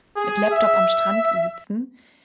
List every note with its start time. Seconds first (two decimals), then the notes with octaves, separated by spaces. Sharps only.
0.16 G#4
0.52 E5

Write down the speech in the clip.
mit Laptop am Strand zu sitzen,